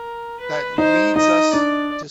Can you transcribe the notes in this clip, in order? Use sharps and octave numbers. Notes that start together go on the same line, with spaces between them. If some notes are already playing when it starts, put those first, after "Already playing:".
Already playing: A#4
B4
D#4 C5
D#4 D#5
D4 D5